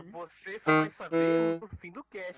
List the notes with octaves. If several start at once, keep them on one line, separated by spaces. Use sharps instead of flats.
D#3
E3